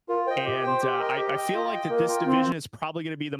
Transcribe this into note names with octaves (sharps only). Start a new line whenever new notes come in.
F4 A#4
C5 D#5 G5
G4
C5 G5
G4
A#4 D#5 G5
G4
D#5 G5
F4
D#5 G5
A#3 A#4
F4 A#4 G5
C4 F4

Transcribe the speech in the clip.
And uh, I, I feel like that this division is probably going to be the